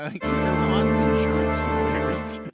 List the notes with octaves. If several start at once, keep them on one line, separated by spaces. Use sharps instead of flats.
D#2 A3 D4 A4 C5 C7